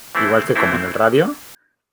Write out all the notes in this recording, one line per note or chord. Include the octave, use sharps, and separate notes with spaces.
E3 A3 C4 E4
E3 A3 C4 E4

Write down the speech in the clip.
Igual que como en el radio,